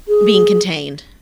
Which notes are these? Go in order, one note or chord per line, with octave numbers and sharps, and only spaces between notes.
G#4